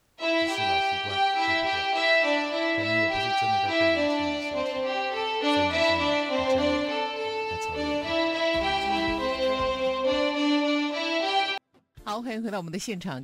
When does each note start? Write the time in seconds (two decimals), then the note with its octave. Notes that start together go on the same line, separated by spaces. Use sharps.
0.20 E4 E5
0.49 G4 G5
1.07 G4 G5
1.36 E4 E5
1.64 G4 G5
1.94 E4 E5
2.23 D4 D5
2.52 E4 E5
2.80 E4 E5
3.10 G4 G5
3.68 E4 E5
3.96 D4 D5
4.55 C4 C5
4.84 G4
5.13 A4
5.42 D4 D5
5.71 E4 E5
5.99 D4 D5
6.29 C4 C5
6.57 D4 D5
6.87 A4
7.17 A4
7.74 D4 D5
8.03 E4 E5
8.32 E4 E5
8.61 G4 G5
8.89 E4 E5
9.19 C4 C5
10.06 D4 D5
10.35 D4 D5
10.64 D4 D5
10.93 E4 E5
11.22 G4 G5